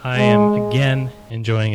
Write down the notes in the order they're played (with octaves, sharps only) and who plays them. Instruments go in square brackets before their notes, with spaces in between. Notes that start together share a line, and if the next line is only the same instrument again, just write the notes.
[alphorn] G#3